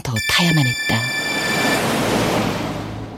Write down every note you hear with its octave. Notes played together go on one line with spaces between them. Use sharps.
A6 D7